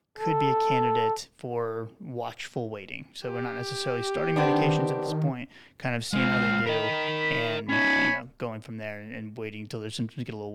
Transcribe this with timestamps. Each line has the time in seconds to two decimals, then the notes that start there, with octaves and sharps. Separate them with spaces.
0.18 A4
3.25 G4
4.36 D#3 B3 C4 D4
6.14 G#3 C4 F4 F5
6.67 A#4 D#5 B5
7.69 C#4 D#4 C#5 G#5 B5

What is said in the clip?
could be a candidate for watchful waiting. So we're not necessarily starting medications at this point, kind of seeing how they do and you know going from there and, and waiting until their symptoms get a little